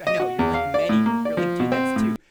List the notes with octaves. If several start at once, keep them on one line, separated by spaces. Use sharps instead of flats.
D#5
F#4
E2
F5
D5
A2
A#3
D5
F3
B2
C4
A2